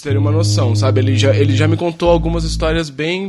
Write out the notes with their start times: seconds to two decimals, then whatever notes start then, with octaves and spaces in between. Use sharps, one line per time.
0.10 G#2
2.05 A1